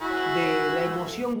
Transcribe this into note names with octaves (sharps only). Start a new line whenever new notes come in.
E4 F#4 G#4